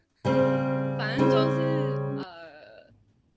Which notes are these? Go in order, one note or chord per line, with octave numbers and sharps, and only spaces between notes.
C#3 G3 C4
C#3 G3 C4